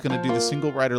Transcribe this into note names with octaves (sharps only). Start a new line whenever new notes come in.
F3
A#3 F4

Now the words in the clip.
going to do the single rider